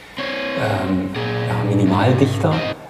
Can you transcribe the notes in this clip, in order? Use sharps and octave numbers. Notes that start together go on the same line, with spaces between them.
C4 C#5
A#2 G#4
G#2 D#3
C4 D#5